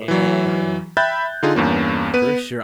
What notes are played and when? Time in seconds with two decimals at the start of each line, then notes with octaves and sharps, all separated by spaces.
0.08 E3 F#3
0.97 E5 G5 B5 F#6 G6 A6
1.43 D3 D#4 F4 G#4
1.55 E2 G2 A#3 C#4
2.14 B3 B4 D#7